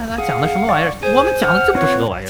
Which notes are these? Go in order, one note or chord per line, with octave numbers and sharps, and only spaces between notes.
G#4 F5 F#5
D5 C#6
G#4 C5 G#5
F#5 F6
C4 F4 B4 C#5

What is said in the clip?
他讲的什么玩意儿？我们讲的就不是个玩意儿。